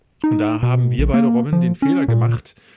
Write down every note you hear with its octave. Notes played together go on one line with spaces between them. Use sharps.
D#4
B2
A#1
A#3
F3
C#4
A#2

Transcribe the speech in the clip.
Und da haben wir beide, Robin, den Fehler gemacht,